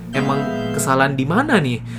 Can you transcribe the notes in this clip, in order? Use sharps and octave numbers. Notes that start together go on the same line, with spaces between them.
G#3 B3 E5 F5 G6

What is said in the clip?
emang kesalahan di mana nih?